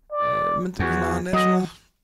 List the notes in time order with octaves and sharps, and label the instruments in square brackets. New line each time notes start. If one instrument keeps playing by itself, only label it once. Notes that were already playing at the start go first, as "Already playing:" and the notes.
[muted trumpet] D5
[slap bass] E2 [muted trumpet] F#4
[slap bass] F#3 [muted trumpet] D#5